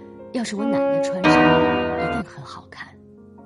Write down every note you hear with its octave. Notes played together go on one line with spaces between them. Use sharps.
C#4
E2 G2 A#3 B3 D#4
D3 F5